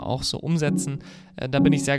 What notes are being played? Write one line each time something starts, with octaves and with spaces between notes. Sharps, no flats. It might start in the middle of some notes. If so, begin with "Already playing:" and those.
Already playing: C#4
D#3 F#3 C#4
D#3 F#3 C#4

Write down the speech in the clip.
auch so umsetzen. Äh, da bin ich sehr